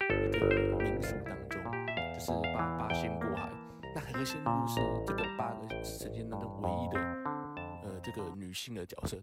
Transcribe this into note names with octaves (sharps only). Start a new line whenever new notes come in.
G4
G1 A4
A#4
G1
C5
A#4
F2
G4
C2 F4
E4
C2
E4
A#2
G4
E5
E2 F5
E2
F5
E3
E2 G5
A#3
A5
E3
C2 A#5
C4
A5
A#2
A1 A#5
G3
A5
A#5
A2
A1 G5
A1
G2
F2
C4
D3
F2 A5
C4
A#5
D3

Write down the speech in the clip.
一一个民俗当中，就是八八仙过海。那何仙姑是这个八个神仙当中唯一的，呃，这个女性的角色。